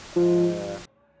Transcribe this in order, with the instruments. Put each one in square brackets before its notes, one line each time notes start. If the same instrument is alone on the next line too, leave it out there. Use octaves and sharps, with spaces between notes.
[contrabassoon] F3